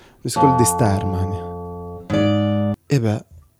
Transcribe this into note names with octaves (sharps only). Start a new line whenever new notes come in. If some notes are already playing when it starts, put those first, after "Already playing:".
F2
G#2 D5